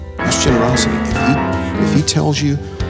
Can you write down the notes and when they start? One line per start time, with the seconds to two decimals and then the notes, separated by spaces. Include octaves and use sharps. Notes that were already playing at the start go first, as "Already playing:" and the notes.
0.18 A1 F2 E4 G#6 C#7
0.48 E2 B2 F3 A#4 D#5 A6
0.74 A#1 A3 B3 G#6 B6
1.15 D2 C3 F5 F6 E7
1.36 F#2 C4 E4 A#5
1.74 D#3 G#3